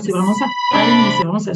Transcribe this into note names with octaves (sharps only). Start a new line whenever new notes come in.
B5
C3 D4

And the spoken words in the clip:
C'est vraiment ça. Ah oui, mais c'est vraiment ça.